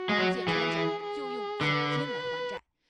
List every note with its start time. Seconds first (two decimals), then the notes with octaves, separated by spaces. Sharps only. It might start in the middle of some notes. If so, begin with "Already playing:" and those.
Already playing: F#4
0.09 G#3
0.18 F#3
0.48 E3 G#4
0.76 G#4
1.04 G#4
1.61 D3 B4